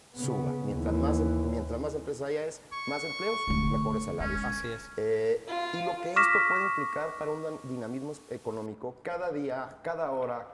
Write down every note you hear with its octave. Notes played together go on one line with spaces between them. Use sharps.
C#3 B3
D#2 E3
C#6
D3 A3
G#3 C#4
F4
C#6 D6 F6 A#6 B6 E7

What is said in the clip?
suba. Mientras más, em, mientras más empresas haya es más empleos, mejores salarios. Así es. Eh, y lo que esto puede implicar para un dinamismo económico, cada día, cada hora,